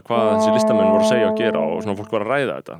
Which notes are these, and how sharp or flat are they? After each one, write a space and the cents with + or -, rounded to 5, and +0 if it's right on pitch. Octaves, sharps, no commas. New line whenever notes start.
A3 -20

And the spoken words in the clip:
hvað þessi listamenn voru að segja og gera og svona fólk var að ræða þetta,